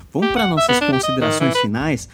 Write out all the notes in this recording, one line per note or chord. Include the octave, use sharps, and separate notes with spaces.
G4
F#5
E5
B3
D4
G4
D#5
D#3
E3
B4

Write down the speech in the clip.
Vamos para nossas considerações finais.